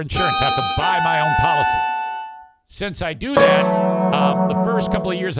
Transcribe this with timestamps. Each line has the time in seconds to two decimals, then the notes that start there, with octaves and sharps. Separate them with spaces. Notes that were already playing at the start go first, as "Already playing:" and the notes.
0.15 G5 D#6
0.80 F#5 A5
3.37 E3 F#3 A3 C#5